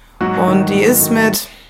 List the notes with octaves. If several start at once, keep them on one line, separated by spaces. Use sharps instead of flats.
G#2 F#3 F#4
D#3
G#2
D#3